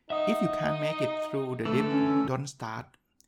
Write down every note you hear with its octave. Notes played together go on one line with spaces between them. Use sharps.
D#4 E5 F#5 D#6
D3 E3 A3 A4
C#4